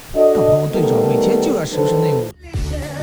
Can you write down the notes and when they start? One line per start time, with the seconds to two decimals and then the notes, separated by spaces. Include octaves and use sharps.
0.15 D4 F#4 A4 D#5
0.71 D#3 G3 A3 B3 A4 A#4
1.72 D#3 F#3 D4 A4 B4 C5